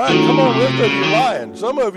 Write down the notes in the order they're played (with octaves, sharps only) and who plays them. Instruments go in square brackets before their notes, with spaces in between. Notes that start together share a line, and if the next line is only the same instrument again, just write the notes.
[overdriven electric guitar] D#3 [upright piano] F3 A3 C#4 F#4
[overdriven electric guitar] C3
C#3
D#3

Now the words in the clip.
right, come on, rest of you are lying. Some of